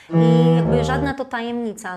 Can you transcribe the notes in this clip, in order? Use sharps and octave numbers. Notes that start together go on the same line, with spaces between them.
E3
D#2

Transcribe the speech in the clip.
i jakby żadna to tajemnica.